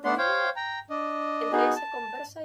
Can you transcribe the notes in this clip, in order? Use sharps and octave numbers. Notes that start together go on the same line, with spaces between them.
A3 B3 D4 F#5 C6
C5 C#5 F5 G5
G5 A#5
D4 D#5
B3 D#4 F#4 G#4
A5